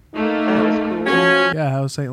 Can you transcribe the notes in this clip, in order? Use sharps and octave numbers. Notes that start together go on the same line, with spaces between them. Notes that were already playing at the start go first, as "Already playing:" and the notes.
A3 A#3 D#4
F3 C#4 F#4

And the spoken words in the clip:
that was cool. Yeah, how was St.